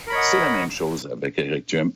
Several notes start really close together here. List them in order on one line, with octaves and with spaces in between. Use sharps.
A#4 B5 C#5 D#5 F#5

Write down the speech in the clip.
C'est la même chose avec Eric Duhem.